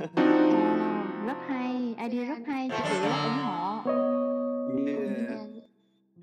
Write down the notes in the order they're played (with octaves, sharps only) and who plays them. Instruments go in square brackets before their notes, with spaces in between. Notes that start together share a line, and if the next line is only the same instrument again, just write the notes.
[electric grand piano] F3 C4 D4 D#4 F#4
[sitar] A2 F3 A3
F#2 D4 A4
D3 F#3 A#3
[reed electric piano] B3 C#5 D#5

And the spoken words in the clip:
Ồ, oh, rất hay, idea rất hay, chị rất ủng hộ. Yeah.